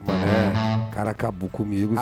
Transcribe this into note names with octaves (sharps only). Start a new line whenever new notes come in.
F#2
G2
A2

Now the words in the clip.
Mané, cara acabou comigo, Zé.